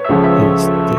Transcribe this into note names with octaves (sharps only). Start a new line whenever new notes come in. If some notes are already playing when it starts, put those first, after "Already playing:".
Already playing: C#5
C#2 C#3 F3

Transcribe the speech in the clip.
este,